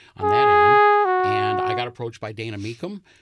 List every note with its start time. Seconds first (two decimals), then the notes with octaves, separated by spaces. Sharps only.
0.23 G#4
1.05 F#4